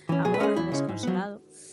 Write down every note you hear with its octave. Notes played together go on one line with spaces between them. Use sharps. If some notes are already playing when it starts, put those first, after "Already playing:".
E3 C#4
B2 G#4
B4
G#3 C#4 G#4
E2 E4
C#3 G#3 C#4
G#2
F#3 B3